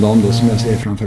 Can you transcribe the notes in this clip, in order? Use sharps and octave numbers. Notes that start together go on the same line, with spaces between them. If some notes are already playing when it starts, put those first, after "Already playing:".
A#2